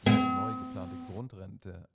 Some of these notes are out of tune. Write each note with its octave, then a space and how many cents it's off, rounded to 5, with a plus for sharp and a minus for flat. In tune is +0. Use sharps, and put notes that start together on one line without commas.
C4 -40